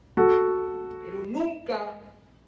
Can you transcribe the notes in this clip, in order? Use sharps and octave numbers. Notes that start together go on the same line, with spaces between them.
F#4 A4